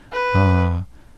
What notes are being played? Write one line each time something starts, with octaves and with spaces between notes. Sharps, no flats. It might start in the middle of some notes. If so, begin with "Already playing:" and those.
B4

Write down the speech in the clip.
啊。